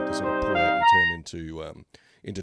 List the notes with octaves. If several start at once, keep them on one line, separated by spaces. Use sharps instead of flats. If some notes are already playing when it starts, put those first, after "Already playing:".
Already playing: C3 G3 C4 D#4
C5
F5
A#5